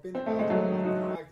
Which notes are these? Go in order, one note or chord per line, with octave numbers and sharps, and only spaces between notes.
C4
A3
G#3
F#3 A3
D#4 F#4